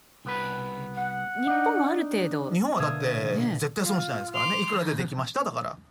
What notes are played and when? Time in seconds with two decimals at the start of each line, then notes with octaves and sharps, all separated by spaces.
0.25 C2 B3 B4
0.97 F#5
1.47 D4 D#4
2.79 B2 D3 A#3 E5 D#6 G#6
3.83 F4
4.34 C6 D6 F7